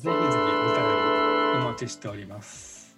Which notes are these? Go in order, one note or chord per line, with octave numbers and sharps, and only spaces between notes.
E2 A3 D4 B5 C6 E6